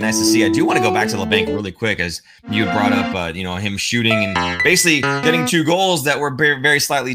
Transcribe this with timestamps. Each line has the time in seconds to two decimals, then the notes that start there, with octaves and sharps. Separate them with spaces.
0.01 A2
0.27 A2
0.70 F#4
1.01 A3
1.32 A4
1.47 D4
2.42 A#3 C4 F5
4.11 E5
4.35 F2
4.60 B6
5.03 C#3
5.23 B3